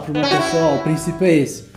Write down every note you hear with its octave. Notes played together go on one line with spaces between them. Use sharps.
B3
C#4
F#4
E4